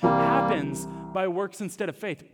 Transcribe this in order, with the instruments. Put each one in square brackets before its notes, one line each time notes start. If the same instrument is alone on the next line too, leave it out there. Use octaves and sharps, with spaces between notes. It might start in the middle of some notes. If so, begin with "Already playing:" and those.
[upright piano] C2 C3 E3 [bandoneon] G3 A#3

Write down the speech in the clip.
happens by works instead of faith.